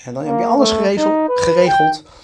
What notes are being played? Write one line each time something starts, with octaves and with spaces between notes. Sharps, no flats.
A#3
A3
D#4
B4
G5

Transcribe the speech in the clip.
En dan heb je alles geregeld.